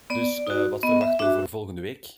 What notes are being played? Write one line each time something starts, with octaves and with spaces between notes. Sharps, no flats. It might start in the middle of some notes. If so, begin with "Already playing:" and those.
B3 D5
D#4 F#4
B3 D#5
E5
D4 F#4 E5